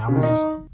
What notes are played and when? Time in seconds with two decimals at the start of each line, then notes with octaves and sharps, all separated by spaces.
0.08 C#3
0.16 D#3
0.23 D#4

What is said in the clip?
I was just